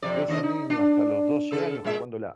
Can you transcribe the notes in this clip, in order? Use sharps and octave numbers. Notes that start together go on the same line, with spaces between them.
F2 C3 D5
D#2 D4 D#5
D#4
D4
C#3 A4
A#2 G#3 E5